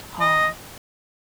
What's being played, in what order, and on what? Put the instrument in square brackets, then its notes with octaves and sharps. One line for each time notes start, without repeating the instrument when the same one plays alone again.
[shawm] D#5